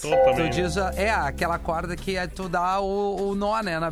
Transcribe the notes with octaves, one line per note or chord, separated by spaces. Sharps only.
C#2 C5 F5 G5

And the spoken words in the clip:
Coletou Tu também. diz, a- é aquela corda que é tu dá o, o nó, né, na o